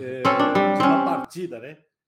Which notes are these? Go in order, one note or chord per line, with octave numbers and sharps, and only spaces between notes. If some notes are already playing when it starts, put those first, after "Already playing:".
C4 C#4 A4
D4
G3
C4 C#4